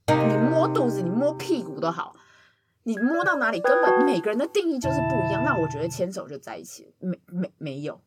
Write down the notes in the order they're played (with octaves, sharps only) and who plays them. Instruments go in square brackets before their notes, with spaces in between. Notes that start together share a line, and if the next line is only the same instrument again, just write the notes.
[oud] C3 A#3 D#4
[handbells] G#6
D5
B4 G5 D#6 G#6
F#4 A5
[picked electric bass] F2 B2 D3 [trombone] E4 [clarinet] A5